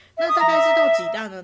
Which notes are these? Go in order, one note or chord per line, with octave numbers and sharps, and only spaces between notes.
E5
D#6
A#5
E5